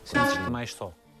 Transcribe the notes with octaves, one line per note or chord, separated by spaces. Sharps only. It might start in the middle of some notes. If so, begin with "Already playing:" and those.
C#4